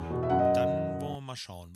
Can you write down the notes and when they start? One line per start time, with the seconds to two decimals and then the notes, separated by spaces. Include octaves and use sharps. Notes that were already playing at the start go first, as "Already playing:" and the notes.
Already playing: E2
0.10 B2
0.23 E5
0.30 F#2 F#5
0.39 D#5